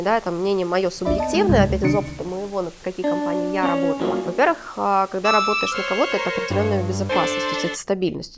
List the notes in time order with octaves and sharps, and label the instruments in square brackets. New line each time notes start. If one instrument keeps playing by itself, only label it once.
[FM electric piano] G#1 D2 D4 D5 E5 B5
D#5 A5
G#3 D#4
B1 G2 C3 G3 G#3
C#2
C3 D#3 D4 C#7
[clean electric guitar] D4
C#4 C#5
G2 F3 F#3 A#3 C#4
[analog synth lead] D6 [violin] E6
[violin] C5 C#5 [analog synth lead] F6
[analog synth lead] A#4
G2
[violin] D4 A4 [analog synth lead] C5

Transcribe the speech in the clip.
да, это мнение мое субъективное, опять из опыта моего, на какие компании я работала. Во-первых, а, когда работаешь на кого-то, это определенная безопасность, то есть это стабильность.